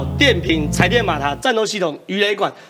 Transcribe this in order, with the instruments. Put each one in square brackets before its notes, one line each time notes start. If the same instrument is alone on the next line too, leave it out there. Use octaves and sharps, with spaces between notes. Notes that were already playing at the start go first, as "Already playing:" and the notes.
Already playing: [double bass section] E2 C#3 F#3
B1 A2 F3 A3